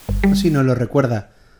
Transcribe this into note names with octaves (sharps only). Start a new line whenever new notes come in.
G1
G3